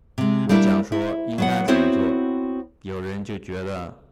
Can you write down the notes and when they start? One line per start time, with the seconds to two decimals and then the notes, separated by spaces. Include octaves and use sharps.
0.18 C3 G#3
0.49 G3 A#3 D4 E4
0.92 E4
1.38 F#3 B3 F#5
1.68 B3 C4 E4 F#4 C5 C#5